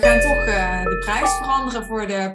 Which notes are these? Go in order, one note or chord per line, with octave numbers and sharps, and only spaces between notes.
F1 D5 A6 D#7
A#4
G5 G#5 D6